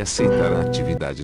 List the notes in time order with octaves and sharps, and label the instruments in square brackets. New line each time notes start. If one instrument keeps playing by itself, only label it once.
[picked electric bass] B1 B2 G3 [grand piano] B3